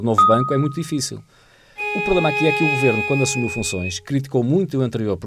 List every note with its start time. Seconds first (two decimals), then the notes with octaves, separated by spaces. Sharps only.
0.18 D#6
1.78 G#4 D#7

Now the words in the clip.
de novo banco é muito difícil. O problema aqui é que o governo, quando assumiu funções, criticou muito o anterior por